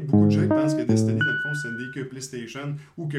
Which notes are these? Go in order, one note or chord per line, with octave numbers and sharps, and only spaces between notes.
G#2
D#4
A2
F#6